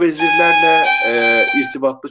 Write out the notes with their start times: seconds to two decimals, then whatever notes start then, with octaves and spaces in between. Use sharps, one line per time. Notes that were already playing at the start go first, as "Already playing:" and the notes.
0.18 G#5
0.86 G5
1.20 G5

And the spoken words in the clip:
vezirlerle e, irtibatlı